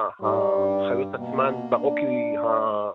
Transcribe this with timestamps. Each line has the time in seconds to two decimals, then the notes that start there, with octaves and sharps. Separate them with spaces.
0.22 G#2 G3
0.52 G2
1.18 B2 A#3
1.78 D4